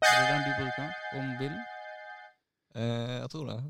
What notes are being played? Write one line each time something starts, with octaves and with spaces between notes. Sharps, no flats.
D#5 F#5 G#5 G6 A6 C7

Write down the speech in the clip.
Er det den du bruker på mobilen? Eh, jeg tror det.